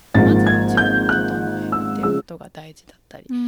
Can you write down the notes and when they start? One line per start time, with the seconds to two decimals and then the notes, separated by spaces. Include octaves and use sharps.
0.14 G#1 G#2 F3 A#3 A6
0.46 G#6
0.77 G6
1.09 F#6
1.72 E6
2.03 C#3 F3 G#3 E6